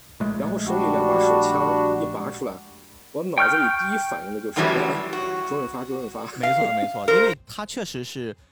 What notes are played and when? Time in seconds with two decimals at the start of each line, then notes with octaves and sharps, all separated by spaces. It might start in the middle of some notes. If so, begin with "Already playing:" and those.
0.20 A#1 G#3 A3
0.66 G3 D4 F#4
3.38 G5 C#6 F6 G6
4.56 F#2 A2 E3 F#3 G3
5.13 F#4
6.43 F5
7.08 A#4 C5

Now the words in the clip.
然后手里两把手枪一拔出来，我脑子里第一反应的就是，哎哎，周润发，周润发。没错没错，因为他确实是